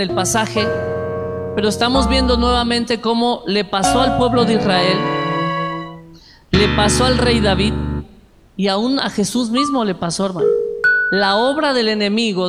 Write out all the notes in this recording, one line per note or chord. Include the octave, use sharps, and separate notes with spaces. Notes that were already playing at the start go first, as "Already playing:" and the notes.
A#2 B3 F4 E5
F1 F#2 D#5 C#6 G6
C2 G3 F5 A5 D6 E6
A#1 C#4 F5 F#5
D3 F#3 B3
E3 C#5 B5
D2 B2
D6
G#4 A#4
F#6